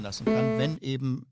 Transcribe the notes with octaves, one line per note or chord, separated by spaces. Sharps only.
A3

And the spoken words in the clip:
lassen kann, wenn eben